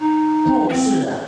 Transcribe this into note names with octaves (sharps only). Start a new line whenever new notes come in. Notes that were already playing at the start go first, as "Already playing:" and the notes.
Already playing: D#4
D4
C4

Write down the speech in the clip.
透视了